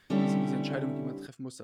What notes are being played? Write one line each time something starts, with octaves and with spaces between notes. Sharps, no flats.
D3 G3 A3 C4 C#4 E4